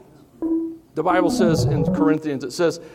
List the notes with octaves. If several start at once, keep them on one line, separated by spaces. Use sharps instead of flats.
E4
E4
D4
B3
A3
E3
B2
D3
E3
F#3
D4